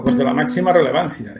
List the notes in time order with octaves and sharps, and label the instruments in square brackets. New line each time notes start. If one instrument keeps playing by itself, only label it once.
[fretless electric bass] B3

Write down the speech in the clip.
Pues de la máxima relevancia.